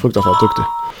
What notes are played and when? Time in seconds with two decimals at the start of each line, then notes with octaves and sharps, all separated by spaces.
0.18 B5
0.23 E6
0.28 C#6
0.34 A#5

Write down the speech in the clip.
Fruktansvärt duktig.